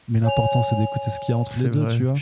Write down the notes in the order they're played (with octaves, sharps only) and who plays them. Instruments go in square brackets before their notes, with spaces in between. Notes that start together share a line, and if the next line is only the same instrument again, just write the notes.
[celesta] C#5 G#5 F7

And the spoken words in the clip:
Mais l'important, c'est d'écouter ce qu'il y a entre les deux, tu vois.